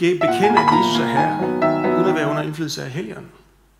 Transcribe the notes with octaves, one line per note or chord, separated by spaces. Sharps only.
E5
A#2 F#5
G#5
A#3
B5
B5
A#2 A#5
A#3
D#3 G#5
F#3 B3
D#3 E5
F#3 B3
D#3